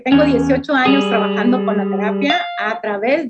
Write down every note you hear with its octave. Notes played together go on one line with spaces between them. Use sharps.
E2 C#4
G3 G#4
F5